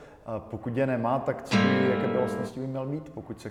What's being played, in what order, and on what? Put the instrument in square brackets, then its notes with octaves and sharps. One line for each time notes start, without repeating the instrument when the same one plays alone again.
[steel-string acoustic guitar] G#2 G3 A3 A#3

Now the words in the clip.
A pokud je nemá, tak co by, jaké by vlastnosti by měl mít, pokud se